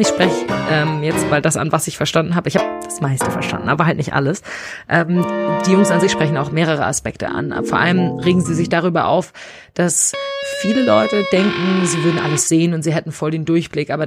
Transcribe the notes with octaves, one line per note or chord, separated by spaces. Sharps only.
D4 E4 A4 C#5 D5 E5
B3 E4 F4 A4 A#4 C#5
C2 C#3 D#5 D6 F#6
A#5
F1 E2 F#3 G3 D#4 B6
A3 D#4 F4 E5
F#2 A#2 F3 B4
F3 G#3 F4 A#4 D5 A#5
C#4 F4
A3 C4 D#4 F4 A4 A#4
C3 E3
C4 A4 B4 D#5 F#5 A5
G2 C3 C6
C#3 G3 B3 C4 D#6
C#5
F4 G4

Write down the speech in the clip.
Ich spreche ähm, jetzt mal das an, was ich verstanden habe. Ich habe das meiste verstanden, aber halt nicht alles. Ähm, die Jungs an sich sprechen auch mehrere Aspekte an. Vor allem regen sie sich darüber auf, dass viele Leute denken, sie würden alles sehen und sie hätten voll den Durchblick, aber